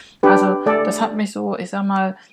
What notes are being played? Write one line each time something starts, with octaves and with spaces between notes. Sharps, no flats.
D4 G4 B4
A3 A4 D5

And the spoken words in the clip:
Also das hat mich so, ich sag mal,